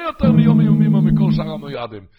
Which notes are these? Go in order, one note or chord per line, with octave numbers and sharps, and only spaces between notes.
D#3 E3 G#3 A3